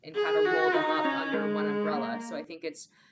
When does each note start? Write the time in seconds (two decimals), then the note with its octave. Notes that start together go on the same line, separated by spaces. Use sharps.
0.15 G#4
0.46 F#4
0.75 D#4
1.05 C#4
1.34 G#3
1.94 A#3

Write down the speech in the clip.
and kind of roll them up under one umbrella. So I think it's